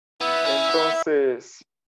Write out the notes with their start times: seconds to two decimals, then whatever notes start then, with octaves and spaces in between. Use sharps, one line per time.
0.21 B3 E4 E5
0.45 C#4
0.68 B3